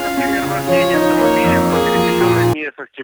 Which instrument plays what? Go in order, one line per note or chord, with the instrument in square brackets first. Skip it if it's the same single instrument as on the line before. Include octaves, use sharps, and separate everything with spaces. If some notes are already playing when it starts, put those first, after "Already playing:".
Already playing: [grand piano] C#4 F4 [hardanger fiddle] F5
[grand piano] C#4
C#3
[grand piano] F3 [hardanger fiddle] C#5
[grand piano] D#4
[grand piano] A#3 [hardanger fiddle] C#5
[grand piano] F2
[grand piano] A#3 [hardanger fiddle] G#4
[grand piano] F3
A#2